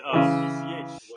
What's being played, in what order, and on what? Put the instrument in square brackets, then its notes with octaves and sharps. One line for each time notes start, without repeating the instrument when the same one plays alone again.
[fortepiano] C#3 E3